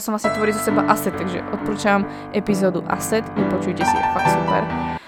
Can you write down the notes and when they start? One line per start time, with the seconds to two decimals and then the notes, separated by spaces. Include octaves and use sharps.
0.24 G1 E5
0.68 G2 D3
1.13 G1
1.57 G2 D3
2.02 G1
2.47 G2 E3 G3
2.91 G1
3.36 G2 E3 G3
3.81 E2 G5
3.87 A5
3.96 G5
4.03 A5
4.19 G5
4.25 E3 G3 A5
4.48 B5
4.70 E2